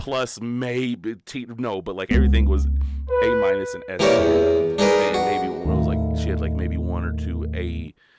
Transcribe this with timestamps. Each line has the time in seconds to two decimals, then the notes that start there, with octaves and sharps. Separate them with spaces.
2.11 C#2 B3
3.09 B4
3.99 E3 A#3 G4 A#4 C#5 D5
4.18 E2
4.78 D4 D#4 G#4 A#4 B4
5.14 F#4
5.65 D#2 A2